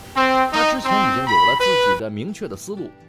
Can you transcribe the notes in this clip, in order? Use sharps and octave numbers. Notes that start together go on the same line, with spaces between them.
C4
D#4
C4
B5
B4